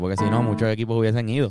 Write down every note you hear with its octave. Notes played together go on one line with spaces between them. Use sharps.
D#3 A3 B5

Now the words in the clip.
Porque si no, muchos equipos hubiesen ido.